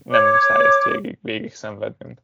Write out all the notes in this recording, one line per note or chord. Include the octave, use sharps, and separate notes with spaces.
C#5 D6